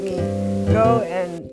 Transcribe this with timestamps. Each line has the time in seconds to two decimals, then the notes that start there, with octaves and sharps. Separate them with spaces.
0.18 G2
0.67 G2
0.70 A2
0.84 B2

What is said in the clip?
me go and